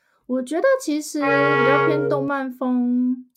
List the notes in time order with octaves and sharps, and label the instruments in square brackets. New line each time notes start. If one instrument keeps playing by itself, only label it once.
[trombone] C#3 [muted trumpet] C#4 [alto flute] A#4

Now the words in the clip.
我觉得其实比较偏动漫风。